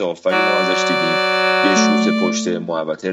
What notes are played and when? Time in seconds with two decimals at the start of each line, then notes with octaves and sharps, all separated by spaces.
0.32 F#3 D5
1.76 A3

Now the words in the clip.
آفک ما ازش دیدیم. یه شوت پشت محوطه